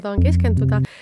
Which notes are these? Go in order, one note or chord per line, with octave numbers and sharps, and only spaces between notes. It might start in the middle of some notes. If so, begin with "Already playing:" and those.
F2
C3